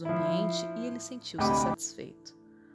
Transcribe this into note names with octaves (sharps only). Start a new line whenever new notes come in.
F3 E4
D2 C3 D#5 G5 B5 D6